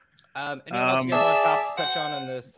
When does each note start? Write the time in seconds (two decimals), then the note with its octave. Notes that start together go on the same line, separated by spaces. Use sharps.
1.12 G#4 D5 E5 A5
1.77 C5 F#5